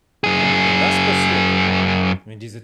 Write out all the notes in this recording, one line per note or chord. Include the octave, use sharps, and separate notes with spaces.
F#2 G#4